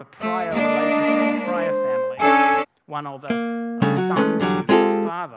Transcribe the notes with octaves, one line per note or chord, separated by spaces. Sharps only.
A3
G#3 A#3 D4 D#5
C5
C#4 D4 A4 G#5
A#3
C#3 G3 A3 D4
F#3 F#4
G#3 A3 C#4 B4
E2 D3 F#3 G3
G#3 C4 F4 G4 A4